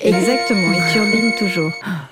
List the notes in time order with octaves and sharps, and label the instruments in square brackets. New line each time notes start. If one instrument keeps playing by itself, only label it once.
[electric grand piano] F4 A#4 F5 [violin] C#7